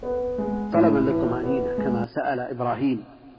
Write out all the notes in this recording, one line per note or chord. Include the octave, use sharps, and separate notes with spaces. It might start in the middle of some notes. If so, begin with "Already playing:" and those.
B3
G#3
A2
E3
B3
G#3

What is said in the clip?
طلبا للطمأنينة كما سأل إبراهيم